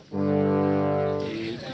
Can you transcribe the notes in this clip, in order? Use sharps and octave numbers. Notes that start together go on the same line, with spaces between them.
G2 D3